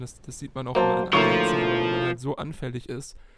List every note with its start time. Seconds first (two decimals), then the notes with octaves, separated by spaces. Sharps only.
0.75 F#3 A#3 C5 A5
1.13 D2 A2 F3 A#3 C#6